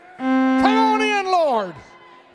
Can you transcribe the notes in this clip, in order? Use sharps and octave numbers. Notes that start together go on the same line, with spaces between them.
C4